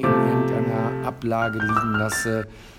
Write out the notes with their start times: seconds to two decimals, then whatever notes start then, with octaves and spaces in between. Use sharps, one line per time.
0.03 C3 F3 A3 D6
1.42 F6
1.60 G6
1.69 D6
1.77 E6
1.94 F6
2.12 A6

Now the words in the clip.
in irgendeiner Ablage liegen lasse